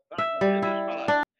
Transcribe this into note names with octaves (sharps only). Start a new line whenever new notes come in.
E5
G3
E4
D4